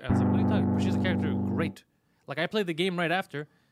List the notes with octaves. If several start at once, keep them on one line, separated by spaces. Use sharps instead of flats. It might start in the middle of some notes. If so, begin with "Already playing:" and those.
G2 B2